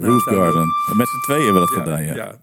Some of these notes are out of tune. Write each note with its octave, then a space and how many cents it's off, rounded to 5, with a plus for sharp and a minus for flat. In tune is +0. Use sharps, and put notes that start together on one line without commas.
D6 +0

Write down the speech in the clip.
Roof Garden. Met z'n tweeën hebben we dat gedaan, ja.